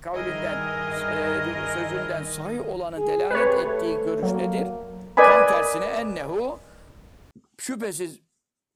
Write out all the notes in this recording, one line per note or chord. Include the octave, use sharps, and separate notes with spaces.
G2 D#3 E4 G#4 A#4 D#5 G#5
G#4
C3 B4 C#5
A3
F#3 A#3
A#4 B4 D5 D#5 G#5 B5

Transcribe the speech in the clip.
kavlinden, e, sözünden sahih olanın delalet ettiği görüş nedir? Tam tersine ennehu şüphesiz